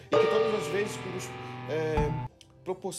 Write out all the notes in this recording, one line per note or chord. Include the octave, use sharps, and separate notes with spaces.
B2 G4 A4 A#4 D5
D#3 A5